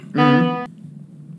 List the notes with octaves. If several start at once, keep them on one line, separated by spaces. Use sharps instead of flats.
B3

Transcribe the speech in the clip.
Mm.